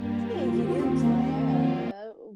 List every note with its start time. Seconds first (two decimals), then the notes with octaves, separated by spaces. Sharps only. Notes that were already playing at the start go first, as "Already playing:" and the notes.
Already playing: G2 G3 A#3
0.33 D#2 D#3 C4 F4
0.45 F4
0.56 G4
0.67 F4
0.78 C4
1.00 A#3
1.22 F2 D#3 A#3 C4 F4